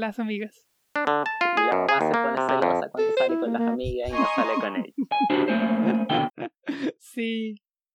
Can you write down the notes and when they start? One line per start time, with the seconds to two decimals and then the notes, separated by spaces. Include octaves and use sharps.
0.96 D4
1.07 D3
1.26 A5
1.41 F4
1.57 G#4
1.72 F#2
1.89 G#4
2.01 D#2
2.14 A#3
2.37 C3
2.49 C3
2.62 F2
2.98 A4
3.16 C5
3.29 E4
3.46 A#3
3.58 A#3
4.11 D#5 G#5 A#5 C6 C#6 D#6
5.12 G#5
5.30 D4 E4 F#4 G4 C5
5.48 A3 A#3 C#4 C5
6.10 D#2 B2 D3 G5